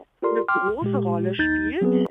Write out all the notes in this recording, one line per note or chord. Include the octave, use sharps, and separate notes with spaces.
F4 G4 A4 A#4 D5 C6
G5 C6 D6 F6
C2
A#2 G#3 G4
A#1 D#2 D#4 G6 A6
F#3 B3 C4 G#4 B4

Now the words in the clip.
eine große Rolle spielt,